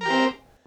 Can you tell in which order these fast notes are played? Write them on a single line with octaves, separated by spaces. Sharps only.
A#4 G4 C4